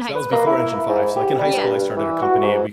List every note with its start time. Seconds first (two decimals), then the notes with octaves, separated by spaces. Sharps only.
0.15 B4
0.32 A#3
0.47 E4
0.89 G#2
1.16 G4
1.39 G3
1.57 G2
1.96 E3
2.22 F#4
2.42 G#2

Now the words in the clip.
so high that was school. before engine 5 so like in high school Yeah. i started a company and we